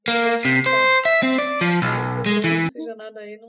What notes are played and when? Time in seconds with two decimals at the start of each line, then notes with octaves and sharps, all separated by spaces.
0.08 A#3
0.45 C3
0.66 C5
1.05 E5
1.23 C4
1.38 D5
1.61 F3
1.82 B1
2.26 G#3
2.44 E3